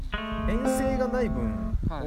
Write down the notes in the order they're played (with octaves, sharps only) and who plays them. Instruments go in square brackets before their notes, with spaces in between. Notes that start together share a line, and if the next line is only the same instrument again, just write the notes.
[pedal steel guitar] G#3 A3
[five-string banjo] C4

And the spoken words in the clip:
遠征がない分、はい。